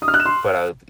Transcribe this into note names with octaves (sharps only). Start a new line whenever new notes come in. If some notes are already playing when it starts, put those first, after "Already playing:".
D#6
F6
F#6
E7
C6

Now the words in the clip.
para